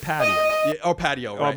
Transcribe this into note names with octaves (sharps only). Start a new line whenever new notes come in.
D#5